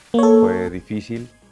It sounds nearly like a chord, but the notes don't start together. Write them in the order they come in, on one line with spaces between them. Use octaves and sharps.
A#3 C#5 A4